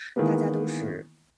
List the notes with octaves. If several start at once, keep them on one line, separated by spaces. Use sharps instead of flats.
D#3 E3 G#3 A#3 B3